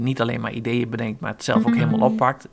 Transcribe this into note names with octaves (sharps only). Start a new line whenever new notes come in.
A3
A#3
D#3
A3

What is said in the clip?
niet alleen maar ideeën bedenkt, maar het zelf ook helemaal oppakt,